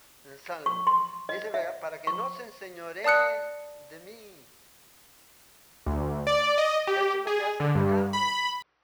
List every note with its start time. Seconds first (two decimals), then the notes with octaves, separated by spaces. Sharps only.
0.66 C#6
0.87 C6
1.29 D#5
1.54 E5
2.07 C#6
3.04 D5 A5 D#6 F#6 C#7
5.87 D2
6.27 D5
6.58 D#5
6.87 G4
7.27 G#4
7.60 D3
7.75 G2
8.13 B5